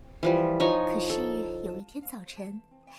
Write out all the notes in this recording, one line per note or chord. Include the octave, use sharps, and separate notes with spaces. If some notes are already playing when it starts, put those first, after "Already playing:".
E3 F3 G3
F3 D#4 C#5 G#5
A4